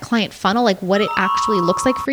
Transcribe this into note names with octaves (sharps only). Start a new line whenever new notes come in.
E6
D#6
A#5
B5
C#6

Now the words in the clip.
client funnel like what it actually looks like for